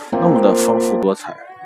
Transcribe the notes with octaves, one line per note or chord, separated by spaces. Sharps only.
A#3 C4 F4 E5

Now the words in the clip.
那么的丰富多彩